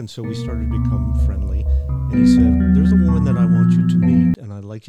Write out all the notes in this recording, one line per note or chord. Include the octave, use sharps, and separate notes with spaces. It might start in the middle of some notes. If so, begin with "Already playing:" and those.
B2 A#3
C#2
B2
C#2
C2
C2
C2
C3
F#3 B3
D#2
F#3
F#3
A#2
F3
F3
F3
F#2 B3